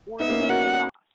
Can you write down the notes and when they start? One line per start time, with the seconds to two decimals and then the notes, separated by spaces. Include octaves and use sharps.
0.20 B3 D#4 E5
0.30 A#3 C#4
0.40 C#4 E4
0.49 F#4 A#4 F#5